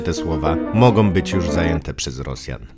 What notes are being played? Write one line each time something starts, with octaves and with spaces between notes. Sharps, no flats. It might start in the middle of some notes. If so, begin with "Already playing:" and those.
Already playing: A#3
D#4
D#4
B3 E4
D#4
D4
C#4
C4
G3
F#3
G#3 C4
A3 D4
C#4
D4